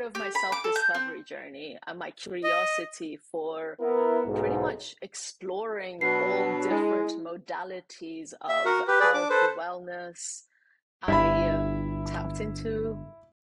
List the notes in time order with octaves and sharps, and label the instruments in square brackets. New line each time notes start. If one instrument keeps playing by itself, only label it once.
[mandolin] G4
B5
D6
A4
G6
C4
[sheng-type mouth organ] D#5
[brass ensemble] B3 E4 A#4
B1 G#2
[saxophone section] B2 F#3 [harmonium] D4 B4 [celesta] C7
[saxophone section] G#3 [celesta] E4
[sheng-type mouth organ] E5
F#4 A#4 F#5
G4 B4
G#4 B4 D5
D4 D6
A4 B4 C5
[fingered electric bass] G1 G2 [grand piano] E4 E5 B5